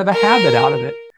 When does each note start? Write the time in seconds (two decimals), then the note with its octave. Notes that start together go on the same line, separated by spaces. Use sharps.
0.13 A#4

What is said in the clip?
of a habit out of it